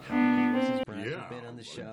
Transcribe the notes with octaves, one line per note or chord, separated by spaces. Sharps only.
B3 D4
C4